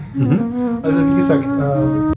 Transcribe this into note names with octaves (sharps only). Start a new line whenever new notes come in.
C#4
B3
A#3
B3
A#3
C#4
D#4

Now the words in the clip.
Mhm. Also wie gesagt, äh,